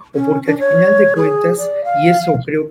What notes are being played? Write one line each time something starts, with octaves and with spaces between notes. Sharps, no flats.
C#4
D4
C#5
G#4
D5
F5